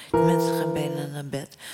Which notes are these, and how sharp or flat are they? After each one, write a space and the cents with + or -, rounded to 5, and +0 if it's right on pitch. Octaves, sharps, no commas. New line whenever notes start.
E3 +25 A#4 +0